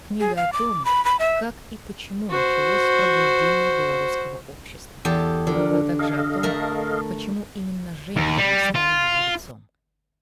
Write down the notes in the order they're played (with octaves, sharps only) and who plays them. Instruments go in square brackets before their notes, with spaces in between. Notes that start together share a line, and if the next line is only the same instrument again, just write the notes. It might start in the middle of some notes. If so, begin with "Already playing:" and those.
[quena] G#4
F5
D6
B5
B5
E5
[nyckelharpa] F#4 C5
[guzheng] E2 G4 A4
[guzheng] D3 [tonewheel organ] F3 D4 A#4
[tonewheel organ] A4 D#5 F5
[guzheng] A3 A#4
[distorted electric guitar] D#2
G3
F4